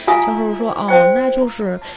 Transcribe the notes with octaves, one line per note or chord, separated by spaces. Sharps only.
F4 G#4 F5 G#5 A#5 D#6
C5 G5